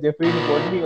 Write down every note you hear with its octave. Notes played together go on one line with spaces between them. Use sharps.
A#2 D#4 F#4 B4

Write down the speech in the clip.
ஜெஃப்ரின்னு போட்டு நீ